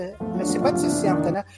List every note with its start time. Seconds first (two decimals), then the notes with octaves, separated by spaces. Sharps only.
0.20 F3 A3 F4
0.34 F#3 F#4
0.42 D4
0.49 F3 F4
0.62 C3 F3 F4
0.83 E3 D4 E4
1.04 D#3 D4 D#4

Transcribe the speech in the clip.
50. É 50 e 60, né?